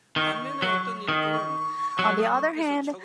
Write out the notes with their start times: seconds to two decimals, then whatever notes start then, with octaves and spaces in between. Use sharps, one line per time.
0.16 D#3 C#6
0.62 F#3
1.08 D#3 D#6
1.32 C#6
1.99 F#3
2.18 D#6
2.32 C#6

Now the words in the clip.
On the other hand,